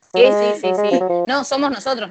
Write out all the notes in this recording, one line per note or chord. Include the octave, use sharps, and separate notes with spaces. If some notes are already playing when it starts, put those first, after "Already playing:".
F#3
G#3
F#3
G#3
F3
F#3
F3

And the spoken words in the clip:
Sí, sí, sí, sí. No, somos nosotros.